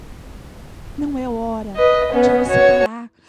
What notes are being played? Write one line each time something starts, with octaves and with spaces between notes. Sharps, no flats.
B4 D#5
B3 C#4
F#4 C#5